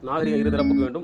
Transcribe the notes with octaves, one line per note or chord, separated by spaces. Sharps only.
A3
E2
C#4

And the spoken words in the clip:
நாகரிகம் இருதரப்புக்கும் வேண்டும்.